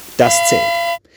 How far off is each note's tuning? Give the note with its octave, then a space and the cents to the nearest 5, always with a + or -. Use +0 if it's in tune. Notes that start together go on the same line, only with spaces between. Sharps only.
F5 -35 B5 +25